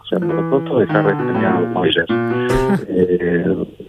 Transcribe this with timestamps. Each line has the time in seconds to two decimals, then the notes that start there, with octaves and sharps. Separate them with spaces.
0.22 F3
0.29 E3
0.89 D#3
1.05 D3
1.19 B2
1.34 A2
1.49 A#2
2.09 A#2
2.30 B2
2.50 C3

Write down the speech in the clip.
O sea, Mm. por lo pronto dejar de escanear a los boyas. Eh,